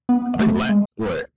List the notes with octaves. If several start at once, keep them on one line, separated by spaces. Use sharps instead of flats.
B3
A3
G#3